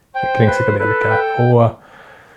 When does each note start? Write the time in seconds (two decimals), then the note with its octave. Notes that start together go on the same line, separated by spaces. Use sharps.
0.15 C5 G5
0.47 B4
0.79 A4 B4
1.11 G5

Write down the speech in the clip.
kring psykedelika. Och